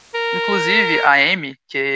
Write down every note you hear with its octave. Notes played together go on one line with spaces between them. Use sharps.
A#4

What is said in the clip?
Inclusive, a Amy, que